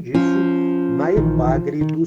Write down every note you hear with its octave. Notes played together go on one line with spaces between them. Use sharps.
F3 C#4
A#1 D#3 E3
D#3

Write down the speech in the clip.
disso na EPAGRE do